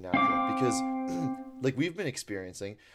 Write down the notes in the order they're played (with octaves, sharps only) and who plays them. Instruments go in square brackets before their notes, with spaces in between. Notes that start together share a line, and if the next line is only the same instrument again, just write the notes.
[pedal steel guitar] C4 F5 D6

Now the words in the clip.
natural because, like we've been experiencing,